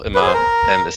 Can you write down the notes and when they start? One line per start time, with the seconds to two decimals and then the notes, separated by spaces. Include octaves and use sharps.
0.15 B4
0.21 G#4
0.27 C5
0.34 A#4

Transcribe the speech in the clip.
immer, ähm, es